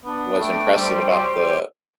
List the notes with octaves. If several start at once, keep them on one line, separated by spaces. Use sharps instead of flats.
B3 D4
A3 G5
A3
G3 C5
G3
F#3
G3 G4